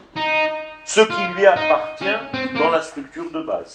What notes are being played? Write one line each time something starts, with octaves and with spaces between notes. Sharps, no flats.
D#4
F4
D#4
C#4
C4
A#3